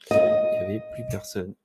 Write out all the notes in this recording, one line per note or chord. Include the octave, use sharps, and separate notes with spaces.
D#5